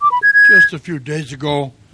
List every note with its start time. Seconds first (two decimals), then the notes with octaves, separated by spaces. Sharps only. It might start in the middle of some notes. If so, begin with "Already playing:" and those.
0.01 D6
0.12 B5
0.23 G#6
0.34 G#6